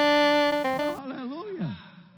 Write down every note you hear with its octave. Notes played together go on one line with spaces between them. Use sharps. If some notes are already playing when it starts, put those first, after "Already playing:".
Already playing: D4
D4
C4
D4